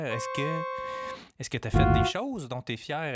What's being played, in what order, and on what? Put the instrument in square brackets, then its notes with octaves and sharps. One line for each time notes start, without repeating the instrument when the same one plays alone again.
[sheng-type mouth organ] C5 C#6
[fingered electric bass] G1 D#2 A2 [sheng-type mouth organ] F4 F#4